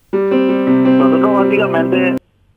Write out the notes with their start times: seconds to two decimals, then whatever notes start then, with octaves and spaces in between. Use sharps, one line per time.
0.13 G3
0.31 C4
0.49 G3
0.67 C3
0.85 C4
1.02 G3
1.20 G3
1.39 G3
1.57 C3
1.75 C4
1.92 C4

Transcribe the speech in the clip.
Nosotros básicamente,